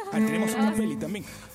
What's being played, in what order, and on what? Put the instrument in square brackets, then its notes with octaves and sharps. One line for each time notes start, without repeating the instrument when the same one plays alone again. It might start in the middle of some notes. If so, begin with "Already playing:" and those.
[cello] A3